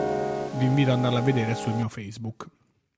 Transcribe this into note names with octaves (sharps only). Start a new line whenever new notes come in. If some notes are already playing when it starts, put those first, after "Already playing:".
Already playing: D#2 C#3 G#3 D#4 F#4
D#3 G#3 C#4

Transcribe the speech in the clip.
vi invito ad andarla a vedere sul mio Facebook.